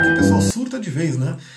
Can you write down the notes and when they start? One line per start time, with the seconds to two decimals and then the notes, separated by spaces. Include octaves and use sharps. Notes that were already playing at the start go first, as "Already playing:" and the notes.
Already playing: E3 G6
0.19 G2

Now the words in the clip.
que o pessoal surta de vez, né?